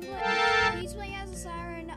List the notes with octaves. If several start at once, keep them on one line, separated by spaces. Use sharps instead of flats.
A4 A#4 F5 G5 A5